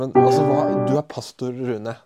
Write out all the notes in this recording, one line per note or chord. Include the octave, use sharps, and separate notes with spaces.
B2 G4
D4
D4
G3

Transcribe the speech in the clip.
Men altså, hva, du er pastor, Rune.